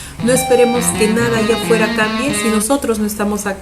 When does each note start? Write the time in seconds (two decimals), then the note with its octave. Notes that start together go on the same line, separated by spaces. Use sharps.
0.20 E3
0.36 G5
0.75 F2
0.94 F#3
1.21 C3
1.35 G#3
1.50 G#4
1.63 F3
1.80 A#3
2.03 A3
2.29 G#3